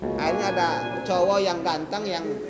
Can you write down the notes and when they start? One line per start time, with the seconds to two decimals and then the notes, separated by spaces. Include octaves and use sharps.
0.02 C#2 A#3 B3 F#4
0.25 A#2 D4 G#5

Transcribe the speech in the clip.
akhirnya ada cowok yang ganteng yang